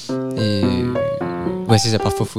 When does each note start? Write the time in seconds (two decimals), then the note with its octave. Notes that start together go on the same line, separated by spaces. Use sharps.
0.09 C3
0.38 C5
0.63 B2
0.95 C#5
1.21 F2
1.46 F#3
1.69 G5
2.00 G4